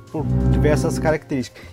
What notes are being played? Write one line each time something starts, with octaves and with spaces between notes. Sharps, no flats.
B1 C3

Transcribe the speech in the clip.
por diversas características.